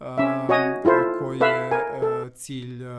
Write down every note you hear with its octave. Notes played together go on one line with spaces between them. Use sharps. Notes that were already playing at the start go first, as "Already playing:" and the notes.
C#4 E5
F#4 C#5 D#5 G#5 D#6
E4 F4 A4 C5
A4 B4 E5 F5
A#4 G#5
A4